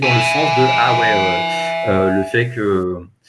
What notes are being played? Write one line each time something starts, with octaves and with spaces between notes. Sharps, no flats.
E5 G#5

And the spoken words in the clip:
dans le sens de ah ouais le fait que